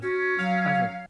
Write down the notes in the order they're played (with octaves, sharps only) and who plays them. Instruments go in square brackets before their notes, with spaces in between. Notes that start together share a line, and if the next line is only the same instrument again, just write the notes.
[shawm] C#4 [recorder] F#4
[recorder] F#3 [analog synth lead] F5